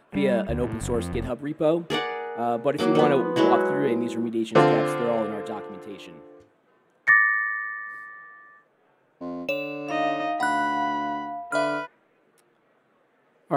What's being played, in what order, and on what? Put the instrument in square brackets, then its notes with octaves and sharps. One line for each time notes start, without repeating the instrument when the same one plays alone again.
[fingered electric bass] G3
D2
A2
F#1
F2
F1
[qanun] G#4 A#4 D5 F#5
F#3 A#3 D6
F3 B3
F#3 G#3 E4 F#4
[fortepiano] D3 C4 D4 F4
[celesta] D6 A6 A#6 C#7
[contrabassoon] F2
[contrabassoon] D3 [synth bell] C#5 E7
[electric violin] D#4 D#5 [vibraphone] F5
[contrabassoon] D2 [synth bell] F#5 F#6 [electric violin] B5
[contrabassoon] D3 [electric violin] B4 [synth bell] E5 F6